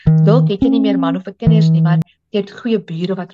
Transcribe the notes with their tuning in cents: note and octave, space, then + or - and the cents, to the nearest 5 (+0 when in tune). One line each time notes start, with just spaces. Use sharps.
D#3 +30
C#4 -45
E3 -40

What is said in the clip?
Dalk het jy nie meer man of kinders nie, maar jy het goeie bure wat